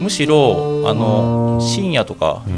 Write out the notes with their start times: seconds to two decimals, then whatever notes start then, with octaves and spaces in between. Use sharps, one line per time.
0.22 D3
0.94 A#2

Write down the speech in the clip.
むしろあの深夜とか、うん。